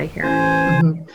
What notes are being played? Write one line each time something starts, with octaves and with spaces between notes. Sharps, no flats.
A1 C5 G#5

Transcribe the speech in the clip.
of here. Mm-hmm.